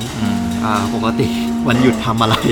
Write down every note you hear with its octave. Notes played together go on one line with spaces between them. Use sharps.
A#3
A3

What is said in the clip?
อืมอ่าปกติวันหยุดทำอะไร